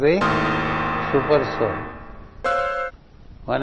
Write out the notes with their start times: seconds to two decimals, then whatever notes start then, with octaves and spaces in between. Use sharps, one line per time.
0.21 G#1 D#2 A2 C6 D#6 F6
2.44 C5 C#5 F5 E6 F#6